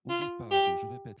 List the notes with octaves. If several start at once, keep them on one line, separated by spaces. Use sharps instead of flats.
F4
G4